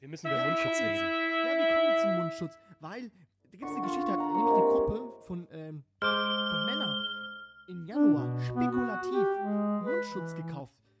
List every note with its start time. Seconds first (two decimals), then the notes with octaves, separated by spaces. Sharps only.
0.26 E4 E5
3.62 D3 F#4 C#6
3.82 F4 F#4
4.16 F5 F#5 A#5
4.34 A#3 C#5
4.47 C3 G#3
6.02 G#3 C5 D6 F6 G7
7.94 D4
8.14 B2
8.54 B3
8.71 F#4
9.10 G4
9.38 G#3
9.84 B4
10.12 E3